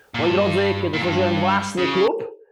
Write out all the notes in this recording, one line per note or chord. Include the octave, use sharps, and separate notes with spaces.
A#2
G2
A#2
G2
C#3